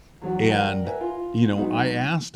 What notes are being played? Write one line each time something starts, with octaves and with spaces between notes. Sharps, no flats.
E2 F#3 F#5
A#4 D5 F#5 G5 A#5
A#4 B4 E5 G#5
F4
F#3 G#3 B3 D#4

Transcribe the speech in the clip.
And, you know, I asked